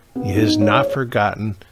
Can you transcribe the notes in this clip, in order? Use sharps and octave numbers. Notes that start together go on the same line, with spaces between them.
B3
D#4
C#5
C#5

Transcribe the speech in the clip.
He has not forgotten